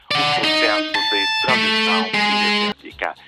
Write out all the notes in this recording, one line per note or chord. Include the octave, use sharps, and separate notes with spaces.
D5 F#5
D#4
A5
A3
G#3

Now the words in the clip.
o processo de transição energética.